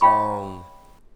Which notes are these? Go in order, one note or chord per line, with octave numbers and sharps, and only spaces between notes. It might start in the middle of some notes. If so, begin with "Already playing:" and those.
C#5 D#5 F5 G5 B5 C#6